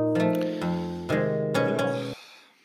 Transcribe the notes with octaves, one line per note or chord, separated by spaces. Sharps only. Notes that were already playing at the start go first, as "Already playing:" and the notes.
Already playing: A#2 D#4
F3 A3
F2
C3 D#3 G#3
B2 C#4
C#4